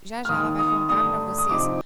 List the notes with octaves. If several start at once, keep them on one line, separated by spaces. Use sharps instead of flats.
F6
D#2 D#3 A#3 D#6
D#6
G2 D3 A3 D#6
D#6
C3 F3 C4 D#4 D6